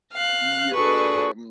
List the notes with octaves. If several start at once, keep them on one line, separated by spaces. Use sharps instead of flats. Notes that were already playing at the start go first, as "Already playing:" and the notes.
F5 F#6
D4 F#4 G#4 A4 B4 C#6